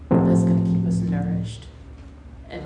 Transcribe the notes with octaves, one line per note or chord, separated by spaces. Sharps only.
A2 C3 F3